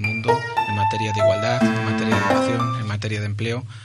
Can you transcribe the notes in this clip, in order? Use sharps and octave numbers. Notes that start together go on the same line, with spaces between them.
D7
A#4
A5
E5
A2
G2
C4
D6